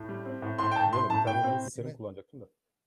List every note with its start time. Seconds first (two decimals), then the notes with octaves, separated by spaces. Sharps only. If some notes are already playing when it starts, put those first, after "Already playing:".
Already playing: A2
0.09 G3
0.25 C4
0.42 A2
0.59 A2 C6
0.71 G5
0.76 A2 A5
0.93 A2 C6
1.10 A2 A5
1.26 A2 G5
1.44 C4